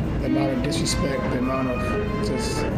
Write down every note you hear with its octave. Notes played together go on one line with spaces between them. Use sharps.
C#3 F#3 A3 C#4 D#4
C#3 E3 C4 E4
F#2 E3 A3 C4 C5
A2 E3 C4 C5
A2 F#3 C4 D#5
G#2 E3 A3 C4 D#5
D#2 C#3 E3 C4 C5
A2 G#3 C#4 A4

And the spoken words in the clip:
the amount of disrespect, the amount of just